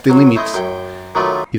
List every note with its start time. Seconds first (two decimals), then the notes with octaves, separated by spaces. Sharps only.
0.10 F#3
0.36 A3 E4 C5 D#5
0.54 F#2 G5
1.15 D#3 F#3 A3 F4 B4 D5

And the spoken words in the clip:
tem limites. E